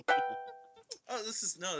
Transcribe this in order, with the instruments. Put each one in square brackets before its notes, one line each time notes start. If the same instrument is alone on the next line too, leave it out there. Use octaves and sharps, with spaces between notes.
[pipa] B4 E5 F#5 G5